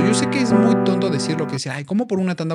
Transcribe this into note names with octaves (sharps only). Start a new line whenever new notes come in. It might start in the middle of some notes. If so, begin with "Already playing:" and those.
Already playing: B2 G3 B3
B2 G3 B3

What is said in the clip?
Yo sé que es muy tonto decir lo que dice, ay, ¿cómo por una tanda